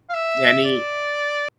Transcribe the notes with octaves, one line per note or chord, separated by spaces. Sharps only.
F5
E5
D5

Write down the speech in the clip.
يعني